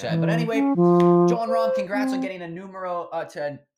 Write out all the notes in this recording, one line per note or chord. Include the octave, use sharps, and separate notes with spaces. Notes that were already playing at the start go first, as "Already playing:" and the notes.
E3
C#4
F3
C5
C4